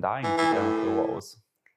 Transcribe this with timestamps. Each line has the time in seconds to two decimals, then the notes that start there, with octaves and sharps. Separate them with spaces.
0.23 E3
0.37 E3
0.53 A2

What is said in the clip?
da eigentlich die 300 Euro aus?